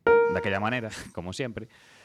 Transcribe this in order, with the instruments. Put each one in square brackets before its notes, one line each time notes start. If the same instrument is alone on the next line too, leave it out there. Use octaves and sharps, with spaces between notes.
[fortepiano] A#4